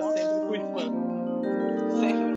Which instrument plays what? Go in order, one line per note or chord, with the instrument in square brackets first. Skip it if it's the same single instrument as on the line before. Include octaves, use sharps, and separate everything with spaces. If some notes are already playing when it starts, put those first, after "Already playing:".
Already playing: [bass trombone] D#4
[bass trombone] G3 [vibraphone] D4
[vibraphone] C4
A#3
[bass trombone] F3 [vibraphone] A#3
[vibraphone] C4
D#4
[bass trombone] G3 [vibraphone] G4 A#4
[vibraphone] F4 A4
D#4 G4
[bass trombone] A#3 [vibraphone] D#4 G4
[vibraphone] G4 A#4